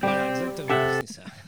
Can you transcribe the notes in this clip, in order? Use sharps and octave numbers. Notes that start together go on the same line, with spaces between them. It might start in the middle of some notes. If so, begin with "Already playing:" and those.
G3 C4 G4
C3 A4 E5 F#5